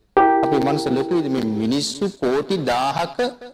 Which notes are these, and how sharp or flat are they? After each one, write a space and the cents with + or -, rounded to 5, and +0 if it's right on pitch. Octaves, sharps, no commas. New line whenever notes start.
E4 +0 G4 +0 A#4 +0